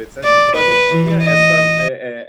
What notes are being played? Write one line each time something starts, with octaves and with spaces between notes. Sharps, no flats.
D5
B4
E3
D#5